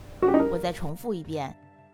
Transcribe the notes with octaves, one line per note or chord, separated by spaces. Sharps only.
F#4
G4
D#4
A#4